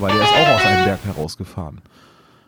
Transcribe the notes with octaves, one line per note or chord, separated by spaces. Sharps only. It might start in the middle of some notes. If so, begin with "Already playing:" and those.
D5
G#4
F4
E5
F#4